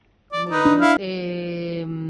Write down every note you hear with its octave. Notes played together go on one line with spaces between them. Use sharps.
D5
D#4 B4
D4
E4 F5 F6